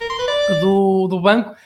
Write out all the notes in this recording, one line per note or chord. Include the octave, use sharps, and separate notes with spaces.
A#4
C6
B4
D5